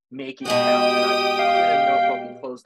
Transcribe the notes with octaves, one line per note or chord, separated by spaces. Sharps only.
B2 G#3 F#4 G4 G5 D#6
F5